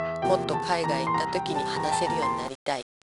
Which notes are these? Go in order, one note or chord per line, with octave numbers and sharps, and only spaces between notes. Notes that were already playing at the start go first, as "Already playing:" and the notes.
Already playing: E2 E5
C3 F3 A#3 G5
E2 A5
E3 A#3 A#5
C6
C2 A#5
G5
C3 G3
A5
E2 A#5
G5
A5
E3 A#3 A#5
C6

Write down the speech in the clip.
もっと海外行った時に話せるようになりたい